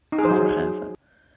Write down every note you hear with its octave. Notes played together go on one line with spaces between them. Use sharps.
D#4
G#4
C5
F#3